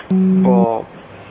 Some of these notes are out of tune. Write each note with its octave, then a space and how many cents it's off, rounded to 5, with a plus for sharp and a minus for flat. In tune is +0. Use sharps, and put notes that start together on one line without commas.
F#3 +25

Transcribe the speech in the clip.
با